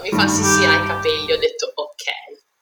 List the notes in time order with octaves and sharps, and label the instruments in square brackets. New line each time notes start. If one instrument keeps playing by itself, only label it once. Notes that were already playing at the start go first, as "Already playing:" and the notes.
[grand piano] G2 D#3 G3
[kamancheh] G4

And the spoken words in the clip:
Mi fa sì sì, hai i capelli. Ho detto ok